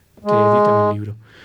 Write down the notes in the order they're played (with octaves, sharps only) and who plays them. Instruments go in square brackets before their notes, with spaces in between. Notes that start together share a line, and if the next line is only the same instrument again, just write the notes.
[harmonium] G#3